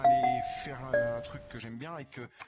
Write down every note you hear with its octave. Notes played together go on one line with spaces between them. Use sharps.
F5
F#5
D5